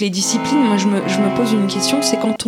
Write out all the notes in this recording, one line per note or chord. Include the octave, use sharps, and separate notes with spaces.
E3 A3 C4 D#4 A4
C#3 F#3 C4 E4 F#4
F#3 C4 E4 G#4